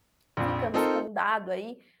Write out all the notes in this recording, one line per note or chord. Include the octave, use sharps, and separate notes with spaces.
A#1 F2
C4 D#4 F4 A4 A#4 C5